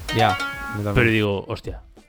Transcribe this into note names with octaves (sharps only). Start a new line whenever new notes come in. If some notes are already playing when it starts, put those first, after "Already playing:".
D#4
F#4
C#4
C#4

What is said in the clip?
Ya, también. Pero digo, hostia,